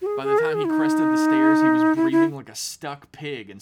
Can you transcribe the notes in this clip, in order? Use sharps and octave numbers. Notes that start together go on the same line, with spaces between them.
F#4
G#4
G#4
A#4
G#4
E4
D#4
E4
E4